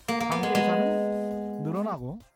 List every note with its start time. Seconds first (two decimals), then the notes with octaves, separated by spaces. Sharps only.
0.08 A#3
0.20 A#3
0.32 B3
0.43 G#3
0.55 G#3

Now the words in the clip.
관계회사는 늘어나고